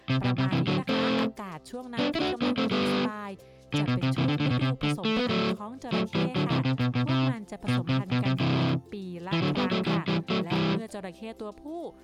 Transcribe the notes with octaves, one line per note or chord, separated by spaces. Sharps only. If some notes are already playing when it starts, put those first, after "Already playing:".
C3
B2
C3
C3 E3
D3 F#3
A3 C4
B3 D4
E4
D4 F#4
B3 D4
A3 C4
G3 B3
D3
B2
C3
C3 E3
D3
D3
C3
B2
C3
D3
A3
B3
F#3 A3
F#3 A3
E3 G3
D3 F#3
C3 E3
C3
B2
B2
C3
B2
C3
B2
C3
C3 E3
E3
D3 F#3
G3 B3
F#3 A3
E3 G3
E3 G3
F#3 A3
E3 G3